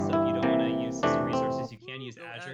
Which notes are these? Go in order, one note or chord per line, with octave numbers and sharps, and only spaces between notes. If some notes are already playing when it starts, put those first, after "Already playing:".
Already playing: G1 G2 E3 G3
E4
C2 C3 E3 A#3
F2 C3 E3 A3 D4
C4